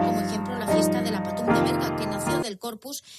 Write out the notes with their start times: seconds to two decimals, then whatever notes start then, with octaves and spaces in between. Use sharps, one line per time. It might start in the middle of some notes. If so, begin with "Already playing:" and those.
Already playing: G2 F3 D#4 F5
0.68 G2 F3 D#4 D#5
1.47 F2 C3 D#3 A#3 F4
2.26 D#3 A#3 F4